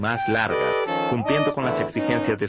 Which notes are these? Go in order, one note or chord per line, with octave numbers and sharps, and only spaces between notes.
G5
G4 A4 B4 D5 D#5
D#3 F3 C#4 A4
D4 D#4 D5 D#5
E2 D3 E3 A3 E4
B3 C#4 D#4